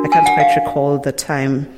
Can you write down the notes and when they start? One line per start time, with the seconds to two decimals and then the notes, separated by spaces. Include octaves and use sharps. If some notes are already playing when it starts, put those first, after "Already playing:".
Already playing: D4 F#4 A#4
0.12 G#5
0.26 F#5
0.40 F5